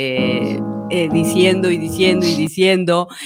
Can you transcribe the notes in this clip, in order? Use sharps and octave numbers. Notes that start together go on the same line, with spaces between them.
A2 E3 G#3 C#4
A2 E3 G#3
G#2 G#3 C#4